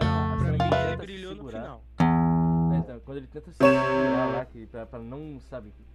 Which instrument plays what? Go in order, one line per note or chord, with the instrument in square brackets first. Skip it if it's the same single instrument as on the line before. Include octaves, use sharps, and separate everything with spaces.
[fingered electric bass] F2 C#3 [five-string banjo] A3
[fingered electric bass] E2 C3 F3
[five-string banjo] F4
F4 B4 E5
[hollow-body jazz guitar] E2
[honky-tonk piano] C3 C#5 E7